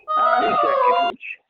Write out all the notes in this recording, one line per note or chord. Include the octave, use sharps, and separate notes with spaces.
D#5
E5
F#5
F5
D#5
D5
C#5
C5
B4
F5